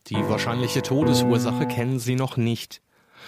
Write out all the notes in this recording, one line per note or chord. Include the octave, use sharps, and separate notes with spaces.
G1
B2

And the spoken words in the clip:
Die wahrscheinliche Todesursache kennen sie noch nicht.